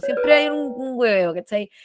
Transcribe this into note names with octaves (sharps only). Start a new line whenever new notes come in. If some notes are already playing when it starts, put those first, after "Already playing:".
C#5
D5
B4
A#5
G5